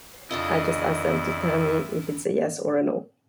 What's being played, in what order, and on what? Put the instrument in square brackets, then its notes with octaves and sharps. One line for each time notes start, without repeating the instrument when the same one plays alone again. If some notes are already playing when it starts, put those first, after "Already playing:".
[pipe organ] F2 [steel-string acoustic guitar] C#3 D4 F4 [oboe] E4 [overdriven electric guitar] D#5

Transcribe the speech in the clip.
I just ask them to tell me if it's a yes or a no.